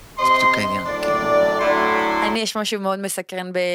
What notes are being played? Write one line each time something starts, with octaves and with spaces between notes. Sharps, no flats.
C3 C5 D#5 C6
F#2 A2 D4 D5
A2 F#3 A3 D4 E4 C6